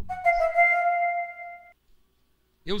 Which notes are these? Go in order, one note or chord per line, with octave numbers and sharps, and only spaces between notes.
F#5
F5
E5
F5